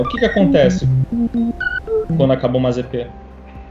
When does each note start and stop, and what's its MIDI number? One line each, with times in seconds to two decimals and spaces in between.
0.05 0.15 86
0.17 0.38 94
0.40 0.56 61
0.64 0.78 54
0.84 1.03 48
1.12 1.27 58
1.34 1.51 58
1.60 1.78 90
1.87 2.04 69
2.10 2.24 52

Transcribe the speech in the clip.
O que que acontece quando acabou uma ZP?